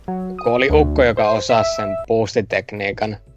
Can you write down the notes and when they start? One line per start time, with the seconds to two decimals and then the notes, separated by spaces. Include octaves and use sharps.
0.08 F#3
0.39 D#6
0.70 D2
1.17 C5
1.50 E5